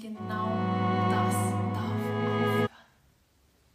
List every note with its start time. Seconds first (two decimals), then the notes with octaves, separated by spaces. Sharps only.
0.20 G#2 F#3 B3 F#4
1.88 A2 E3 B3 G#4